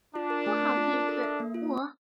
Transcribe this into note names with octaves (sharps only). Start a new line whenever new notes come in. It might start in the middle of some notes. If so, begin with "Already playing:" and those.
D4 F4
A#4
A3
C4
F4
A#4
A4
E5
A#3
F4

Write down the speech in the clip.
不好意思，我